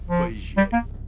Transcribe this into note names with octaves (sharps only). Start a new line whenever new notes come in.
F3
G3
A#3